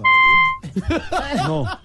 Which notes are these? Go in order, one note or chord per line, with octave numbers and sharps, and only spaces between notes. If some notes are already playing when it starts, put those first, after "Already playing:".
C6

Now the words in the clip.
No,